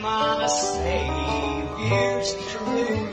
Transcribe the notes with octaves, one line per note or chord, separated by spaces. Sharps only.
D4
B3
G4
A5
D#4
A3
G#3
D6
G3
E6
D#5
B4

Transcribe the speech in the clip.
my Savior's true